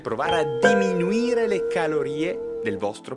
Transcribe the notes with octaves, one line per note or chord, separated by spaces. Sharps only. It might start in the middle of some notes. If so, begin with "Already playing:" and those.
A#4 G#5 G7
B4 F5 G6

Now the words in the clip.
provare a diminuire le calorie del vostro